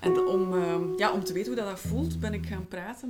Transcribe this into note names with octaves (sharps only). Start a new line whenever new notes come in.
F#4
E2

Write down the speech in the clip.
En om, ehm, ja, om te weten hoe dat, dat voelt, ben ik gaan praten